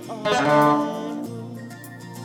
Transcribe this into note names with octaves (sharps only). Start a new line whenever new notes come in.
G#3
B3
C#3
D3